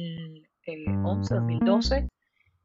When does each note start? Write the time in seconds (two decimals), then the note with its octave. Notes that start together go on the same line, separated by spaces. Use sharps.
0.87 G2
1.30 A#2
1.61 A#3
1.84 B1